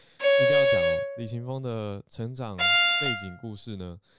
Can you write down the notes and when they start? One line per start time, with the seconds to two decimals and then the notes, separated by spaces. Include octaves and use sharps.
0.20 C#5
2.59 F5